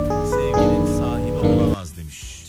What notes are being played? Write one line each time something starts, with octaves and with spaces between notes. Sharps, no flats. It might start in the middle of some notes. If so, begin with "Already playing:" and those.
Already playing: G#1 F#2 D#3 A#3 D4 D5
G#4
B4
G#1 F#2 D#3 A#3 D4 G#4
G#1 F#2 D#3 A#3 D4